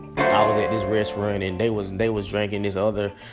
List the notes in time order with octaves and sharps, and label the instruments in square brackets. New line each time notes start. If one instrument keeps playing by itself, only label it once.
[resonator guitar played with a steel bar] F#3 A3 D4 F4 F#4 C5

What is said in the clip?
I was at this restaurant and they was they was drinking this other